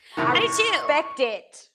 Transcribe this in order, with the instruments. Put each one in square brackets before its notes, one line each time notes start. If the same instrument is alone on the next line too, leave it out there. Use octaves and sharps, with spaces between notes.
[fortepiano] A2 C3 D#3 [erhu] C#6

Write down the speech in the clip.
I, I do respect it.